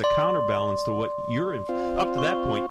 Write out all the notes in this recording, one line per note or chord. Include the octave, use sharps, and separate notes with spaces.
D5 C6
C4 F4
C#6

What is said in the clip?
a counterbalance to what you're. In, up to that point,